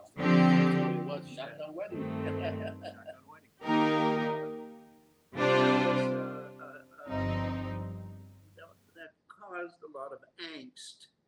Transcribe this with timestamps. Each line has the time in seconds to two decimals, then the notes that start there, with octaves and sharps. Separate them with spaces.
0.18 D3 F3 C4 G4
1.90 G2 D#3 A3 C4
3.63 D#3 A#3 D#4 G4 A#4
5.36 C3 G3 D4 F4 C5
7.08 G1 G2 F3 C4 D#4